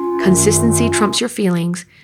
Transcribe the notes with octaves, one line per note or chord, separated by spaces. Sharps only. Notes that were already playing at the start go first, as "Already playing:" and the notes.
Already playing: C#4 F4
F#2 D#3 A3